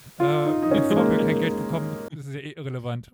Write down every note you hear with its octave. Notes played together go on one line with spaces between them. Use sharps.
F4
D#4
D#4
C#4
G#3
A#3